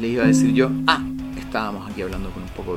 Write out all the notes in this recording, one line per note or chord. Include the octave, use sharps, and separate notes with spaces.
D#3 C4